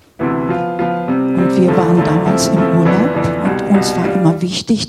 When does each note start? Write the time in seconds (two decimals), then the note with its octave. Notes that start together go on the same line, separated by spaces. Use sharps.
0.19 D2 C3 E3 B3 E4
0.49 F3 B3 F4
0.79 F3 B3 F4
1.08 C3 G3 C4
1.38 C3 G3 C4
1.68 E2 D3 F3 A3
1.97 E2 D3 F3 A3
2.26 F3 A3 C4 E4
2.57 F3 A3 C4 E4
2.85 F2 E3 B3 D4
3.15 F2 E3 B3 D4
3.45 C2 B2 G3
3.74 C2 B2 G3
4.04 G3 D4 F4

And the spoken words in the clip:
Und wir waren damals im Urlaub und uns war immer wichtig,